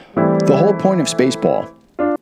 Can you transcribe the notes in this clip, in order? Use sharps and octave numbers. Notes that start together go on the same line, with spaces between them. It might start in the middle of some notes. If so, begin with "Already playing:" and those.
E3 G3 A3 C4 E4
D4 F4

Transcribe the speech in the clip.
the whole point of Spaceball